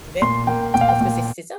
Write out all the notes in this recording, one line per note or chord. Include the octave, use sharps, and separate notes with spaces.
A#2 C6
A#3 G5
A#2 G5
F5
G5
A#2